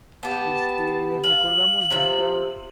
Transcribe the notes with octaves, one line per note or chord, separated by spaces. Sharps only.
B3 G4 A5
F5 F#7
C3 F3 E5